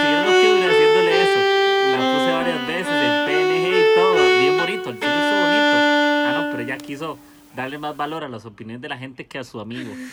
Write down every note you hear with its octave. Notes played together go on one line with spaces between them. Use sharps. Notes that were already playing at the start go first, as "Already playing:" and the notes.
Already playing: D4
F#4
A4
G4
C4
B3
D4
F#4
A4
F#4
D4